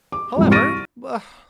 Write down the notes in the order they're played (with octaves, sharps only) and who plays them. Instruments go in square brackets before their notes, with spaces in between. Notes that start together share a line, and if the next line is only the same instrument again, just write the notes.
[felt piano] D6
C2 F2 G#2
C#6 F6 A6 A#6 D7 D#7